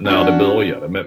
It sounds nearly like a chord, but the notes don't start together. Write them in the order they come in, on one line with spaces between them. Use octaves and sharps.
C#4 D4 F#4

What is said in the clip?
när det började. Men,